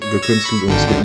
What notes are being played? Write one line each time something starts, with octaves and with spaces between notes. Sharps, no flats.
C#5
E6 G#6 A#6
B5 C#6
G#1 D3 G5
C#2 F#2 D3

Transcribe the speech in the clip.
Gekünstelt und es geht in